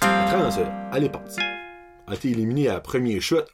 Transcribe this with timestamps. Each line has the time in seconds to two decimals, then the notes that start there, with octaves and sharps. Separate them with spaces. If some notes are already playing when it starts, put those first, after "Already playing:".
0.02 F3 G3 A#3 C4 F5
1.38 F4 G#5